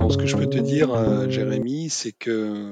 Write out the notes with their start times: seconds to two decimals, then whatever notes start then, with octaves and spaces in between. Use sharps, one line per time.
0.01 F2
0.09 G2 C#3
0.34 G#2
0.47 C3
0.58 A#2
0.70 C3
0.82 C3
0.95 A#2
1.07 G#2 C3